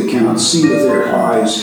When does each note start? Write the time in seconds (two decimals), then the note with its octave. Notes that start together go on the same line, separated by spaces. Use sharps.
0.14 B2 E3
0.39 G2
0.62 F3 D4 D6 A#6 D#7
0.89 F#3 C6 B6
1.10 E5 F5 F#6
1.33 D#3 G3